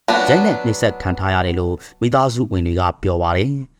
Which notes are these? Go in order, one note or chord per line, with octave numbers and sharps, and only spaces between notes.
F#3 B3 D4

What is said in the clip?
ရိုက်နဲ့နှိပ်စက်ခံထားရတယ်လို့မိသားစုဝင်တွေကပြောပါတယ်။